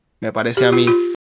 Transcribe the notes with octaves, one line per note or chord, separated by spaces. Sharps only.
G4
F4
F4